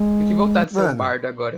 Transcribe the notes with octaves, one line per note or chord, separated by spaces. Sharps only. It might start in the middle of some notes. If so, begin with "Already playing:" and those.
Already playing: G#3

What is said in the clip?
Tem que voltar de ser um bardo agora.